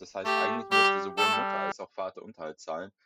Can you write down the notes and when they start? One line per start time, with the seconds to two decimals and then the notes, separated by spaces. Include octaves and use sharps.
0.25 A3 G4
0.71 G3 G4
1.18 G3 A4
1.25 A3
1.33 G3